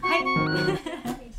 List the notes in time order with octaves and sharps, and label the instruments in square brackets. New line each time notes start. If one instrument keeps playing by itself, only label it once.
[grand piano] F#4 [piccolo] C#6
[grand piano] C4
[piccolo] C#6
[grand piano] D#3
[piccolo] F#6
[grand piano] F#3